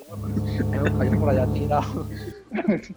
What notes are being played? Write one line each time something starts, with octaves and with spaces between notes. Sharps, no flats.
D2 G#2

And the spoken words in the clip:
locos. Ahí me cayó por allá tirado.